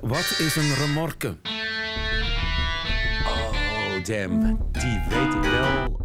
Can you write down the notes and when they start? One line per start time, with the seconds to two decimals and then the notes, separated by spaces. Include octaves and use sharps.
0.14 F#4 G4 A#4 C#5 D5 G5
0.58 D#4 E4 G#4 E5 A#5
1.46 A3
2.22 A#3
2.36 E3
2.85 A3
3.54 D4
4.26 A3
4.74 F5 G5 G#5
5.11 C#3 B3 D#4 F5
5.43 G4 A#4 C#5 F#5 G#5
5.63 B3 C4 E4